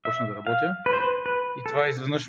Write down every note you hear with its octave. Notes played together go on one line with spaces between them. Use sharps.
E5
F5
B4
C5
B4
B4
A4